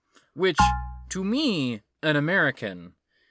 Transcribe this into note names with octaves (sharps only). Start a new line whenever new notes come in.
B1 G#5 C6 F6 A6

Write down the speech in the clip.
which to me, an American,